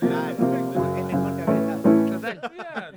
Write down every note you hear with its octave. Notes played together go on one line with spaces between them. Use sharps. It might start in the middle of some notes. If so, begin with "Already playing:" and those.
C3 F3 A#3
C3 F3 A#3
F#2 C#3 F#3
F#2 C#3 F#3
A2 E3 A3 C#4 E4
A2 E3 A3 C#4 E4